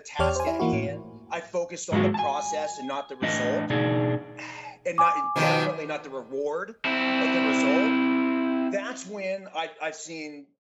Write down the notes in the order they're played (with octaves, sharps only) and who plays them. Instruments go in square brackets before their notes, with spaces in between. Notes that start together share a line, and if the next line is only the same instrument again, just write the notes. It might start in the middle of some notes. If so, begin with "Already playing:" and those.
[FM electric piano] E2 G4 C#5 D5 F6
C5 G#5
E4
E3 A#3 E4 F#4
A2
[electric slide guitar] G#2 F#3 G#3 A#3 E4 F#4
G#5 A5
A2 D4 B4 D#5
B2 D4 D#4 G#4
[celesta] G#5 D6
[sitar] B2 D#3 F3
[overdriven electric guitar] C4 E4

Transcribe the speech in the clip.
task at hand, I focused on the process and not the result, and not definitely not the reward of the result. That's when I, I've seen